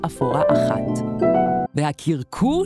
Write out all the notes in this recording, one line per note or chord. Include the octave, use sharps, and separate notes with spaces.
B4
C5
D5
B2 A3 D4 E5
B2 A3 D4
F#3 B3 E4 E5
F#5
F#5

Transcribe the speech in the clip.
אפורה אחת. והקרקור